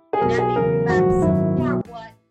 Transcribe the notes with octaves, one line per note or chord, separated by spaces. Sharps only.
G#4
B1 B2 F#3 A#4
G#4
E2 C#3 F#3 A#4
A#1 G#2 D#3 F#3 F#4
G#1 F#2 D#3 F#3 E4
B1 B2 F#3